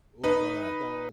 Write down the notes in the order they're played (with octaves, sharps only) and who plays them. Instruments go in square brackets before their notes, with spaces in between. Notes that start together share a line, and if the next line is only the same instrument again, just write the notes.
[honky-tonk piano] D#4 B4